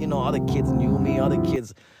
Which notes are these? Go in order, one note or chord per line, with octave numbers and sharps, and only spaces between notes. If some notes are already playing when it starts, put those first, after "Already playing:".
Already playing: C2
F3
C3
D2
C4
G2
E4
F3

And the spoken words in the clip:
You know, all the kids knew me. All the kids,